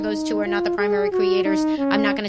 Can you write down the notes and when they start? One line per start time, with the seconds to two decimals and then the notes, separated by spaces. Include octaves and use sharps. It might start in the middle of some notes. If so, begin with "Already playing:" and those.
Already playing: D#4
0.46 F4
0.78 G#4
1.12 F#4
1.45 D#4
1.78 C#4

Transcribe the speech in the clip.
those two are not the primary creators. I'm not going